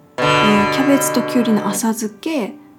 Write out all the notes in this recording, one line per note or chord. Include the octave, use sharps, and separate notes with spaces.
B2 D3